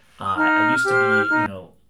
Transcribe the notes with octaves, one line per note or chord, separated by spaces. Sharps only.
D#6
D#4 F6
G4 C5
D#4